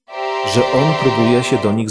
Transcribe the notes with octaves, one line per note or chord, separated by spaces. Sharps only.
G4 C5 D5 E5 A#5 C6